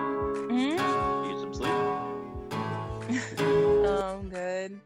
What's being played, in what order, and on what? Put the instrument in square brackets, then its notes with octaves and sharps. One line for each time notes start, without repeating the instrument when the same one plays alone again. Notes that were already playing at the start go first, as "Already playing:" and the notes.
Already playing: [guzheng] C#3 G#3 C#4 E4
C#3 G#3 C#4 F#4
E2 B2 G#3 B3 F#4
A2 E3 A3
C#3 E3 G#3